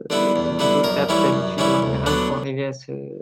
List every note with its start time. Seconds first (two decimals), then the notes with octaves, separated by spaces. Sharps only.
0.10 D3 G3 B3 E4
0.36 E2
0.59 D3 G3 B3 E4
0.84 F#2 A#4
1.09 E3 G3 C#4 E4
1.33 F#2
1.58 E3 G3 C#4 E4
1.82 D2
2.06 D3 F#3 B3 D4